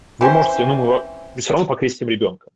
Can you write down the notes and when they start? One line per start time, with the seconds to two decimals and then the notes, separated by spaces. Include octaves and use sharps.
0.21 E3 C4 C#4 C5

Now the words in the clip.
вы можете, ну, мы все равно покрестим ребенка.